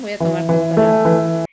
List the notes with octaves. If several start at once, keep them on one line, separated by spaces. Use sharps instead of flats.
E3
E3
A3
E3